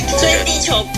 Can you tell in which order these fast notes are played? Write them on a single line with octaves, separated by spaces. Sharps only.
G5 C#5 A5 A4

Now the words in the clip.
所以地球，